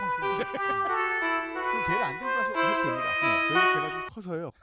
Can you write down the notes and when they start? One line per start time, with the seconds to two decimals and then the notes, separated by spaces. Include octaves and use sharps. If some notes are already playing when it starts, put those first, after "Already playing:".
Already playing: B4
0.22 G4
0.55 G4
0.89 F#4 A4
1.22 E4
1.55 F#4 B4
1.89 F#4
2.22 C5
2.55 E4 C5
2.89 D#5
3.22 E4
3.55 F#4